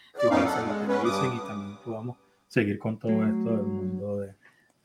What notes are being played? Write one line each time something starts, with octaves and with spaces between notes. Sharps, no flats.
D5
F#2 B3 C#4 D#4 F5
A4 F#5
G#3
B3 C#4 B4
G2 D6 D#6
F#3 A3